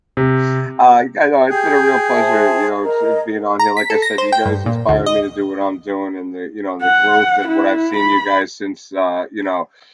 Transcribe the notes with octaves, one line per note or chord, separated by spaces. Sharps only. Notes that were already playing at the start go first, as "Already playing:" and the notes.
C3
G4 G#4 G5 G6
C5 E5 G5 A5
A#4 D#5 A#5
A#5
B6
A4
A#6
C5
G5
G2
A#2
D2
D#5
F#5
E4
B5